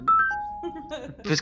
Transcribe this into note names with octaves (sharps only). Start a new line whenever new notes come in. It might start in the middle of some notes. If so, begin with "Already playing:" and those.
E6
G6
G#5